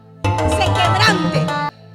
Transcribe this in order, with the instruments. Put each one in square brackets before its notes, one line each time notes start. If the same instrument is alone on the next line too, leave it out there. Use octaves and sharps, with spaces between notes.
[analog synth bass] G2 [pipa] F3
[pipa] D#3
[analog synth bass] F2
[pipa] F3
[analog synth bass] G2 [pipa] G3
[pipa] A3
[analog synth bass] A2 [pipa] G3
[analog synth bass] F3 [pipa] D#4
[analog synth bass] F3
D#3
[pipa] D4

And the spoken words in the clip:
se quebrante